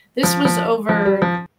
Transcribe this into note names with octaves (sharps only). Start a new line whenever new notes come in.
F3
F3
F3
G3
F3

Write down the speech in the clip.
this was over